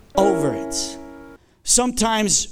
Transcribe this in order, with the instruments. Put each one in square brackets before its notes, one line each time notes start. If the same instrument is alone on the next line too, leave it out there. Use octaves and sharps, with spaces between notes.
[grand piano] C#4 E4 A#4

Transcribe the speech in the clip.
over it. Sometimes